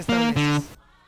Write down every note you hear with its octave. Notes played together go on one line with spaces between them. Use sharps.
A#3
D3